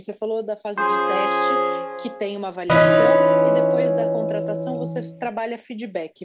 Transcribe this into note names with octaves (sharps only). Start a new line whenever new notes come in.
F3 C#4 G#4 C5
E3 C#4 D#4 F4 B4 D#5